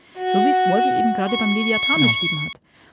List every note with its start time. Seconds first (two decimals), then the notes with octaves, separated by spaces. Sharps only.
0.17 F#4
1.27 C#6